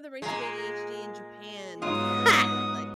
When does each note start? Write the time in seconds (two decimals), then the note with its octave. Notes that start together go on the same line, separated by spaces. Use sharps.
0.22 A#2 G#3 A#3 A#5
1.82 G#2 F#3 B3 D#4 F4 D#6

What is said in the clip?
the rates of ADHD in Japan compared to like